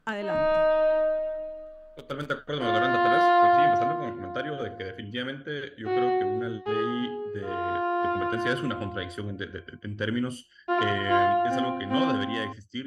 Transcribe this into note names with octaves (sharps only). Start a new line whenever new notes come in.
D#4
F4
F#4
G#4
F4
F4
F4
C4
C4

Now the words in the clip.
Adelante. Totalmente de acuerdo, Margarita. Tal vez, pues sí, empezando con el comentario de que definitivamente yo creo que una ley de, competencia es una contradicción en, términos, eh, es algo que no debería existir